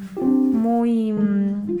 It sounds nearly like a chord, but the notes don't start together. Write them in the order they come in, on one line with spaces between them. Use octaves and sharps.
G4 C4 D4